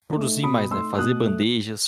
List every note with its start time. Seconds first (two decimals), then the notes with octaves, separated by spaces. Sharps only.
0.16 A3 D#4
0.43 B2 B5 D#6
0.71 A3 D#4 C6 E6
0.98 B2 D#6 F#6
1.27 A3